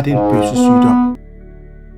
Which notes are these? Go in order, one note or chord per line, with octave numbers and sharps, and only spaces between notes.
G#2
B3